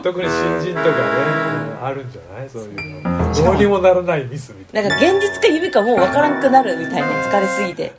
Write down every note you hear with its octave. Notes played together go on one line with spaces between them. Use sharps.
E2
C#3 G#3 E4 A#4 B4
D7
F2
E1
F#2 C#4 A6
A3 C4 A#4 G5
D#3 E3 F#4
C5 D#5 F5 F#5